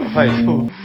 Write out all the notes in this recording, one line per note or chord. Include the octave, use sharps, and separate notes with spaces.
A#2
A#2